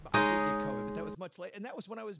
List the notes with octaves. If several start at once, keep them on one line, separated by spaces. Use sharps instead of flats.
G#3 D#4 C#5 D#5